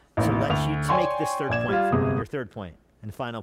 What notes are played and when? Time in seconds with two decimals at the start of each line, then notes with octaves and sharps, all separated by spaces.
0.17 A1 D#2 A2
0.50 D2 F7
0.89 C#5 D5 G5 G#5 C6 C#6
1.49 A#1 D5 G#6 E7
1.68 G3 F4
1.92 G1 C3 G#3 D#6